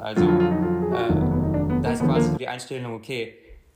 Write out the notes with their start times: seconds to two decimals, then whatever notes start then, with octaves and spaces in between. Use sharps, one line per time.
0.16 F2 D3 F#3 F4
0.28 F4
0.40 F4
0.51 D#4
0.62 F4
0.82 G#4
0.92 F#4
1.00 F4
1.09 F1 D#2 D#3 F#3 D#4
1.20 B3
1.31 B3
1.43 D#4
1.54 D4
1.70 B3
1.86 A#3
2.00 D#2 D3 F3 B3
2.15 A#3